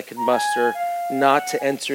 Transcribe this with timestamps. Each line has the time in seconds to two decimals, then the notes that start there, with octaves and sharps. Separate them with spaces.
0.17 A#5
0.31 G#5
0.74 F5
1.30 F#5
1.59 G#5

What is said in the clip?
could muster not to enter